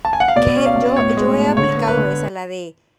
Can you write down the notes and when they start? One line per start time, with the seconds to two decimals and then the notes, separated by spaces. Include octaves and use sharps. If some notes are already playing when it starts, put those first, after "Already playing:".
0.05 A5
0.13 G#5
0.20 F#5
0.28 F5
0.36 B2 D5
0.56 C#4
0.66 F5
0.76 B2
0.96 A2 C#5
1.17 G#3
1.37 A2
1.57 D3 C#5
1.77 B3
1.87 B4
1.97 D3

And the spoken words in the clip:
que yo, yo he aplicado esa, la de,